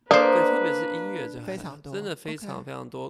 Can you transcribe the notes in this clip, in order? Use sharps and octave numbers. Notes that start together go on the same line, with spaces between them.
A#3 D4 A4 B4 C5 D5 D#6